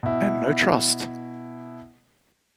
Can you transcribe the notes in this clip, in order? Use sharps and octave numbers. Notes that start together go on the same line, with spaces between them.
B2 E4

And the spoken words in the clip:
and no trust.